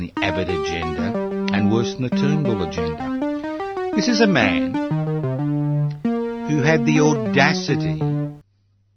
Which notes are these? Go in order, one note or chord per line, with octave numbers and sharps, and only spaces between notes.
D#4
G4
F#4
A#3
G3
G3
G3
G3
A#3
C4
D4
D#4
G4
F#4
D#4
D4
C4
D4
D#3
D#3
C3
D3
A#3
C4
A#3
A3
G3
F#3
D#3
D3